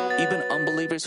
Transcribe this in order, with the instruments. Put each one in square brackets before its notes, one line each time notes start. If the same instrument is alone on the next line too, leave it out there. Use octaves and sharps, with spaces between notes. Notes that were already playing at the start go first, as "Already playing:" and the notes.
Already playing: [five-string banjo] F#3 B3 F#4
[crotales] A6